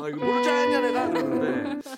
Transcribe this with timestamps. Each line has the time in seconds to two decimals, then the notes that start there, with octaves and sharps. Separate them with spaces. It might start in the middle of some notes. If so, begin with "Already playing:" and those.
0.21 B3 B4
0.66 D4
0.96 F4
1.04 E4
1.20 C4
1.31 B3
1.36 C4
1.53 D4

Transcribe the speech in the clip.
그럼, 아, 모를 줄 알았냐, 내가? 그러는데.